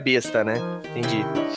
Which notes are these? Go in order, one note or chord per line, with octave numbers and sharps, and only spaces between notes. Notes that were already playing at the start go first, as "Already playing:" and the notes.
D#4 C5
F3 A#4 G#5
D#3 G4
C3 C#4 E4 G5
D4 E4 G4 B4 C#5 D#5